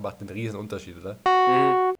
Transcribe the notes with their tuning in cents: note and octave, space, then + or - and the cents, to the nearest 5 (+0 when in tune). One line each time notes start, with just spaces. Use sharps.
F#4 +0